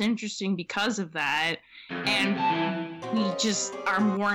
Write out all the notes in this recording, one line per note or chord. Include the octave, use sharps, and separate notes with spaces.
F2
C3
C3
G2 A5
E3
C4 F#4 C5
C#4 F4 G#4 A#4
D#5
G3 C4
C#4 G#4 D5
F#4 G#4 C5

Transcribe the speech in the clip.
interesting because of that. And we just are more